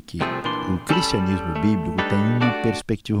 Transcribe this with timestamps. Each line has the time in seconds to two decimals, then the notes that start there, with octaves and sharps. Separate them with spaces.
0.21 C2 C3 F3 A3 G#4
0.44 A#2 E3 D4 C6
0.89 G3 C#4 A4 A5 B5
1.56 A3
1.98 G3 D4 D#4 A4 B4
2.41 A3 D4 F#4 D5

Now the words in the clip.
que o cristianismo bíblico tem uma perspectiva